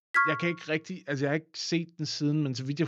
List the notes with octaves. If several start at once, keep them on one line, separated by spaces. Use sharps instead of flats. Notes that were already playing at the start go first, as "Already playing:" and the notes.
C#6 F6 G#6 B6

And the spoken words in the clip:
Jeg kan ikke rigtig, altså jeg har ikke set den siden, men så vidt jeg